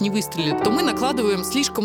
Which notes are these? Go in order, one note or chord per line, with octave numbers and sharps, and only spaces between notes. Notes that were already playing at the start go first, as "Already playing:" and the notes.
Already playing: D2 D3 F#3 A4
D#4
F#4
D#2 D#3 F#3 G4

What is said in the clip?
не выстрелит, то мы накладываем слишком